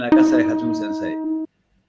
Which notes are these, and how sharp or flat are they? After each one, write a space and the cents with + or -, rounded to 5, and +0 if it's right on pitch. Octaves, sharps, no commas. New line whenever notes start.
D#4 +30